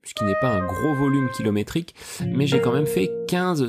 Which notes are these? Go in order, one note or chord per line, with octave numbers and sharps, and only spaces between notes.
D#5
C5
A2 C#3 F3
A#3